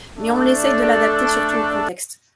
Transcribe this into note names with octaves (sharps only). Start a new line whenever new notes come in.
A3 D4 A4 D5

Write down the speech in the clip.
mais on essaye de l'adapter surtout au contexte.